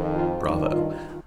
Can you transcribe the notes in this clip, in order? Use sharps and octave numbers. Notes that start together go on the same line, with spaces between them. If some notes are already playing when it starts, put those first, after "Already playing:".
Already playing: F2 D#3
F4
G2 D#3 D#4
F4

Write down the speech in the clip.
bravo.